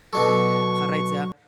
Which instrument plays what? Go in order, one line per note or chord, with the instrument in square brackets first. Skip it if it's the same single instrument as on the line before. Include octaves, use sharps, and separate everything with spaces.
[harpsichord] B2 D4 A4 [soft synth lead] F#3 [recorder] C#6